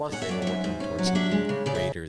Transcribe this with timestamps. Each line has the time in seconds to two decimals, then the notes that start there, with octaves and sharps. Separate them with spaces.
0.12 C#4 F#5
0.22 E5
0.29 F#3 D5
0.42 G#2 E5
0.64 G#2
0.80 C#4
0.98 F#3
1.06 F#5
1.15 D4 E5
1.31 G#3
1.49 C#3
1.66 C#3 D5
1.75 E5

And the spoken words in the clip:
Well, that they were working towards something greater